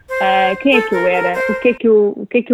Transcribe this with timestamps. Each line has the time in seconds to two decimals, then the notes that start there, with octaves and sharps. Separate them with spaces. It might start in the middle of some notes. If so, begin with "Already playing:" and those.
0.09 C5
0.72 A4
0.92 A#4
1.14 A#4
1.34 C5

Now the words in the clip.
ah, quem é que eu era, o que é que eu, o que é que